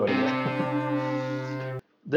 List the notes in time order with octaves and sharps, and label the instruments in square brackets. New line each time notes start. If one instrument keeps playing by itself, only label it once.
[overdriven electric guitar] C3 [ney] D4